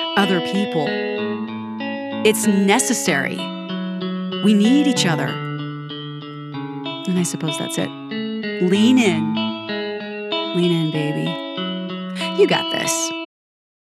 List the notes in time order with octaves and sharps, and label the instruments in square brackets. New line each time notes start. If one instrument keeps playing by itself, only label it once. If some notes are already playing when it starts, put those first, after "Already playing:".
Already playing: [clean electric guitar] E4
B3
B3
G#3
A2
A2
C#4
A2
G#3
C#4
F#3
E4
F#3
F#3
F#3
B3
D3
D3
D3
D3
D3
C#3
E4
C#3
E4
C#3
A3
G#3
A2
A2
E4
G#3
G#3
E4
E4
C#4
E4
F#3
F#3
E4
E4
E4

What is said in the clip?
other people. It's necessary. We need each other. And I suppose that's it. Lean in. Lean in, baby. You got this.